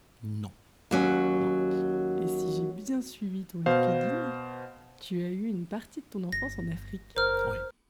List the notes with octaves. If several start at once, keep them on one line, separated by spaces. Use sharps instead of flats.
D#2 F#3 C#4
B2 C5 F5
G1 A#6
F#1 A#4 C5 F6